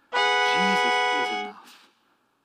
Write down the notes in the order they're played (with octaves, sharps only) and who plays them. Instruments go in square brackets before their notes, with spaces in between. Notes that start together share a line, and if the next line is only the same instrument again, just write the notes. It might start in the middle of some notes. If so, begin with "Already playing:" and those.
[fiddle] G#4 F#5 [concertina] B4